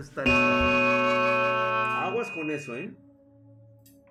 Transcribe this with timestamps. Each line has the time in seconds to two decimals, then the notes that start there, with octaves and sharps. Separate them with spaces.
0.26 B2 A3 C#5 D#7 F7